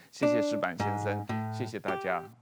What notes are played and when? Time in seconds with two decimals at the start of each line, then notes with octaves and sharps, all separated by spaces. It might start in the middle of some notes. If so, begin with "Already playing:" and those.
0.23 D4
0.80 G#2
1.29 A2
1.88 G4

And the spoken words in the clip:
谢谢石板先生，谢谢大家。